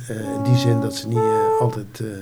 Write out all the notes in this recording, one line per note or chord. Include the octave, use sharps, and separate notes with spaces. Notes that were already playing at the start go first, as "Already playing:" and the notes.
C#4
A4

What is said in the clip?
eh, in die zin dat ze niet eh, altijd eh,